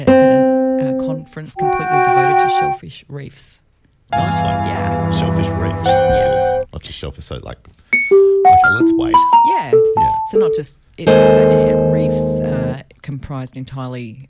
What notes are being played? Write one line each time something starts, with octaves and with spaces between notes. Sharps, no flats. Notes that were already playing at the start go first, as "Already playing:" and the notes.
C4
F#4 G5
E2 G2 E3 F5 G#5
C5 F#5 G5
C#7
G4
F#5
F6
E4
B5
A#5
A4
A5
A4
D#2 G#3 A4 C5 G#5